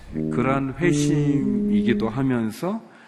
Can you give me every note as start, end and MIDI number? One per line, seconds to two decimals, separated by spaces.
0.14 0.56 39
0.82 1.39 50
1.41 2.13 56